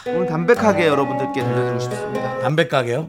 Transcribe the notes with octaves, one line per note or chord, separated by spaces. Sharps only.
B3
G2
D4
C#4
B2
G#3
C4